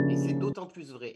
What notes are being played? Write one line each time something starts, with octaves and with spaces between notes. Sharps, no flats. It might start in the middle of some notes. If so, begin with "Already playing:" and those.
Already playing: C#3 F3 A#3 D4 A6